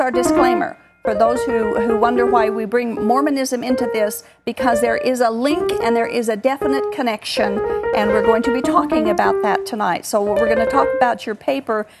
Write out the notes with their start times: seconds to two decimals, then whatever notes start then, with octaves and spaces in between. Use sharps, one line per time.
0.14 F4
0.25 D#4
0.36 F4
1.05 C5
1.15 D#5
1.25 D5
1.35 A#4
1.49 A#4
1.62 A#4
1.76 A#4
1.89 G#4
2.03 G#4
2.16 G4
2.27 G#4
2.37 G4
2.97 G#4
3.70 C5
3.79 A#4
4.59 C5
4.73 D5
4.86 D5
5.50 F4
5.60 G4
5.70 G#4
5.80 A#4
6.61 G#4
7.37 C5
7.43 A#4
7.56 G#4
7.64 A#4
7.70 G#4
7.83 A#4
7.93 C5
8.03 A#4
8.09 C5
8.13 A#4
8.24 A#4
8.44 A#4
8.64 D#4
8.77 D4
8.92 D#4
9.05 F4
9.25 G4
10.27 D#5
10.36 D5
10.47 D5
10.56 C5
10.67 C5
10.74 A#4
10.82 C5